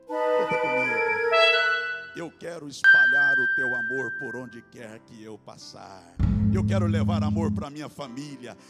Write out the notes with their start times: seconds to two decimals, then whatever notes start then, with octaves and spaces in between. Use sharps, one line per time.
0.09 D#4 B4 A5
0.50 D7
0.85 A4 A#4 G#6
1.31 E5
1.53 F#6
2.84 G6
6.19 F2 G#2